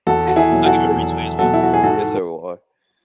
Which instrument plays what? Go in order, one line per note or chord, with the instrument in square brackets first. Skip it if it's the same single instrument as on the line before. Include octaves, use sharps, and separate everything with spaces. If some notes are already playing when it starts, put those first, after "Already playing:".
[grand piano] E2 F#4 A4
F#4
E4 G#4
B2 F#3
F#4 A4
E2
B2 F#3 F#4 A4
E4
F#4
G#4
G#2 F#4 A4